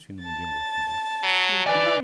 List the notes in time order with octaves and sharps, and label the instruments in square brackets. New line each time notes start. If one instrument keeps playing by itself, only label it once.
[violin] A5 A6
[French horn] F#3
[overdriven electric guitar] B4 G#5 [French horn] D5